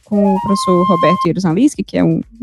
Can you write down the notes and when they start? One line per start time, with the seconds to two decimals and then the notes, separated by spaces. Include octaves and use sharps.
0.12 D#5
0.24 G#5
0.35 A#5
0.47 C6
0.59 C6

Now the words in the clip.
com o professor Roberto Ierosaliski, que é um,